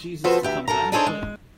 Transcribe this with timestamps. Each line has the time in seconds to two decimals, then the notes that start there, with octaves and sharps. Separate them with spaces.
0.24 F3 C4 F#4 A4 B4 C5
0.43 D2 G4 E5
0.68 F#2 A4 A#4 A#5
0.92 D4 D#4 G#4 A4 C5 C#5
1.07 G#3